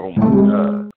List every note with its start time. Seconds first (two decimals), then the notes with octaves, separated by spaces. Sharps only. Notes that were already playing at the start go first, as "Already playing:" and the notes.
0.16 A2
0.22 A3
0.27 C3
0.32 G3
0.38 G#3